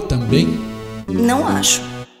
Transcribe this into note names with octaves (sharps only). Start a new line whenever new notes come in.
B3
E2 A2 A3
F#2 G3
F#3
G2 G3
G2 B2 B3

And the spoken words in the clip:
também? Não acho.